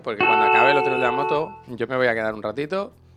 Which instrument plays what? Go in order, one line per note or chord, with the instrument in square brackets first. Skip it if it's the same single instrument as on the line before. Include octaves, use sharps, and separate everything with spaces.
[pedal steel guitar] F#4 A4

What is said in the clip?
Porque cuando acabe el otro de la moto, yo me voy a quedar un ratito